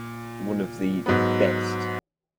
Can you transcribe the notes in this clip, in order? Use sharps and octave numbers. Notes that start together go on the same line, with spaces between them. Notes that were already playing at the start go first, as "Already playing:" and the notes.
Already playing: A#2
G#2 F#3 B3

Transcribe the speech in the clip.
one of the best